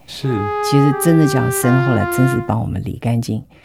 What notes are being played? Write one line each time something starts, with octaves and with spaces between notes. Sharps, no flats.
G#4
G4
F4
F4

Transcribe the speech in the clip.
是。其实真的讲，神后来真是帮我们理干净，